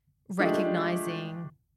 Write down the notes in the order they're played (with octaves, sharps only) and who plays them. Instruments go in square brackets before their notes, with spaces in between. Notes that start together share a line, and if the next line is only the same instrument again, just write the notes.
[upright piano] F3 G#3 A3 D4 G4